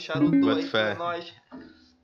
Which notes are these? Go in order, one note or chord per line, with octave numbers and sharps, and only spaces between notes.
C#3
D4
E3
C#4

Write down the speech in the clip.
Charuto Bota aí fé. pra nós.